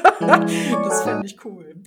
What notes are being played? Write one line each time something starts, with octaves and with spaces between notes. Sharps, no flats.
F3 G#3 E4 B4 D5 G#5
C#5 D5 C#6
F#4 A4 C#5 F#5 G#5
A2 D#4 F#4 D#6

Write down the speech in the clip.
das fände ich cool.